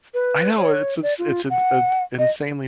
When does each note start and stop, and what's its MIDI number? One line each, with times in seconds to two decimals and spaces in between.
0.14 0.50 71
0.58 0.94 73
1.03 1.14 74
1.19 1.41 65
1.50 2.03 78
2.19 2.30 75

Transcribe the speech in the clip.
I know it's it's it's a, a insanely